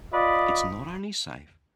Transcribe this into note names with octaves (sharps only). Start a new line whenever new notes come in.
F4 B4 D5 D#5